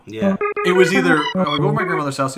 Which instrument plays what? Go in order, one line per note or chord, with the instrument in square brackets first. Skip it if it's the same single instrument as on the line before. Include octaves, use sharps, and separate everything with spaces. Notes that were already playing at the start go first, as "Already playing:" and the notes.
[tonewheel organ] G3
G#4
G#4
B4
C4
B5
F#3
C#6
D3
F#4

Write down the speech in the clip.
Yeah. It was either I would go to my grandmother's house.